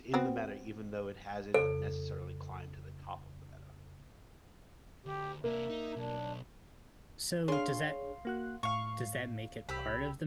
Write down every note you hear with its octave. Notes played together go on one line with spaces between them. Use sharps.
B3 C4 F#4
F2 C#3 A4
D2 G4
C3 A#3 D4 E5
D#4
B1 D4
D4 G#4 C#5 F5 C6
A#3 F#4 F#6
A2 F5 C#6
C2 G4 B5 E6